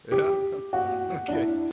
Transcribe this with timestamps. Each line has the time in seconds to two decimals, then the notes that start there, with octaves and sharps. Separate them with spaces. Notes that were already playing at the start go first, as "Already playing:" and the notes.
0.12 G4
0.73 F#4
1.28 D4
1.33 E4